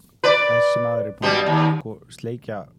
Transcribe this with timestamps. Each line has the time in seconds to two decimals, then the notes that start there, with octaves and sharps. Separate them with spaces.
0.24 B4 D5
1.22 B2 G3
1.46 D#2